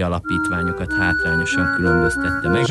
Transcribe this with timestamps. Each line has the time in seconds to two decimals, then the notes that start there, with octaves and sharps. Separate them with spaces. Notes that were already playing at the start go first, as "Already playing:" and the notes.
0.24 D#4 F6
0.56 G4 B4
0.87 D#4 F#6
1.19 G4 B4
1.50 C#4
1.81 F4 A#4
2.13 C#4
2.44 F4 A#4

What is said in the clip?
alapítványokat hátrányosan különböztette meg. És